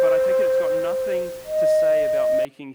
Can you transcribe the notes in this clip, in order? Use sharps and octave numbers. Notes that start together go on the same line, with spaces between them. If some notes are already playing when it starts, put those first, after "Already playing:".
Already playing: C5
D#5